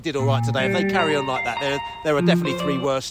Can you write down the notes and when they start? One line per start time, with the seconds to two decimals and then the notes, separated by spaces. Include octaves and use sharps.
0.20 A#2
0.59 G3
0.99 A#5
1.36 F5
1.57 A#5
2.19 F3
2.45 C5
2.60 D5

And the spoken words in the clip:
did all right today. If they carry on like that, there there are definitely three worse